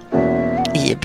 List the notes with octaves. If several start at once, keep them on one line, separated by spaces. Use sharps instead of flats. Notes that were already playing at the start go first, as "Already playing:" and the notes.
E2 B2 A#3 C#4 F#4 E5
F#5
E5